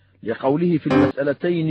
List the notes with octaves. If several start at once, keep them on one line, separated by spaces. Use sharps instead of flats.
G#1 G2 C4